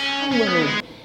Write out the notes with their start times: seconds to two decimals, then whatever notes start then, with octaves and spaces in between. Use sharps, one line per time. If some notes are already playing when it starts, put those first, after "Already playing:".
Already playing: C#4
0.31 C#4
0.47 B3
0.62 G#3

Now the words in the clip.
Hallowed